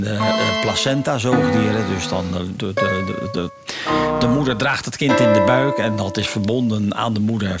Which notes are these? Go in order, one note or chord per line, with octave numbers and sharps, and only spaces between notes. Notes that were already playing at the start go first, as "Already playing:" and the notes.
A3 E5 C6
D#2 B3
C#5
B1 D#3 C6 D#6
D4 E4 C5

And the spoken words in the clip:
de eh, placenta-zoogdieren. Dus dan de, de, de, de, de, de moeder draagt het kind in de buik en dat is verbonden aan de moeder